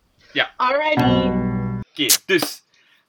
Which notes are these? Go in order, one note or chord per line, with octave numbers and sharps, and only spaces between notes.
B1 G2 B2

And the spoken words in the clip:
Eh, Alrighty. Oké, dus.